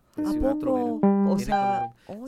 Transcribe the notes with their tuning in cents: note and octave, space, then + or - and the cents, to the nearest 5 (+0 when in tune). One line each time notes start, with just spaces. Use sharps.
D#4 -45
G3 +20
G5 +15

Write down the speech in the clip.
¿A poco? O Viene con un sea.